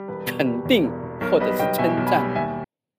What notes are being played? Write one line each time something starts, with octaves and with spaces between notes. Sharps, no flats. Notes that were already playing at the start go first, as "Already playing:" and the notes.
Already playing: G3
E1 B4
B2
G3
E2
E1
B2
B1 A#4 C#5
G3 B4 D#5
B1 D#5 G5
B2 E5 G#5
B1
G#5 B5
G3
D#2 E5 G#5